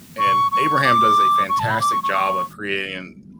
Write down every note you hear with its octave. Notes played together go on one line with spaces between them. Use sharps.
C#6
C#6
D6
C#6
A5
B5
D6
C#6
C#6
C#6